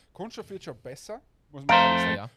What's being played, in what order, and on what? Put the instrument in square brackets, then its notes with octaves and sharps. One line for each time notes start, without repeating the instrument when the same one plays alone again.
[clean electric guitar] F2 A3 C5 [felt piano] F5 A#5 D7